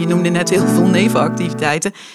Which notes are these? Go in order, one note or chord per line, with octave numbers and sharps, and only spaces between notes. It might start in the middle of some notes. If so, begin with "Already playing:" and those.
Already playing: E3 A3 E4 G4
B2 A3 D4